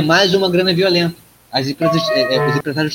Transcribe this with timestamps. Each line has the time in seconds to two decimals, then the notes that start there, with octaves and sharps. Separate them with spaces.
1.82 E5 C#6
2.06 D#5
2.33 D3 A4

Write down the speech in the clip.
mais uma grana violenta. As empresas, é, é, os empresários